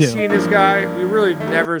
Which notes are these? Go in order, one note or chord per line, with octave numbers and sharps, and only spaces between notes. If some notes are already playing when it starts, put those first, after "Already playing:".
D#4
A1 G2 F3 A#3 D4
A#3 D4
A3
G3 A#3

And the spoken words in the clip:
seen this guy. We really never